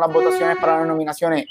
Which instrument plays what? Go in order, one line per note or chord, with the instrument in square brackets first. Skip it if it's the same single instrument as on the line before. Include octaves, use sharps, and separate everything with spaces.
[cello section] F#4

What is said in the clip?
las votaciones para las nominaciones.